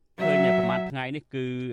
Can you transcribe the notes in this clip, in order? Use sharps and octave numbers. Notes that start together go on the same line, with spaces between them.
F#3 E5